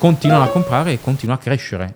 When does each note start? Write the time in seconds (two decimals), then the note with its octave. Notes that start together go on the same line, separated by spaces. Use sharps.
0.24 E5
0.30 F5
0.35 A#4
0.41 G5
0.46 C#5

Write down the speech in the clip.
continuano a comprare e continuano a crescere.